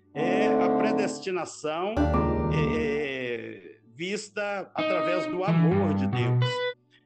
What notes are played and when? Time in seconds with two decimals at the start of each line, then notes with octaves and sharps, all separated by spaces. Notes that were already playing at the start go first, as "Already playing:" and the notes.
0.17 D3 A3 C4 D#4
1.97 D#2 D4 G4 A4 F5
2.13 D#1 C#2 A#5 C6 D6
4.79 D#4
5.48 E3
5.71 G2
6.13 B2
6.42 B4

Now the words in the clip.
é a predestinação é, é vista através do amor de Deus.